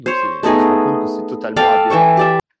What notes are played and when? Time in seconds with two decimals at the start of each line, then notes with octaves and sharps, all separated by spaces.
0.06 C5 C#5
0.43 A3 B3 D#4 G#4
1.56 A4 D5 F5 G5
1.90 E3 E5 G5 C#6
2.17 G4 D5 E5